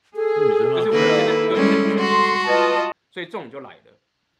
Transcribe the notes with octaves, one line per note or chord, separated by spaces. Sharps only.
G#4 A4
D#3 A#3 E4 B4
G3 G#3 C#4
F#4 C6
F4 B4 D#5 A5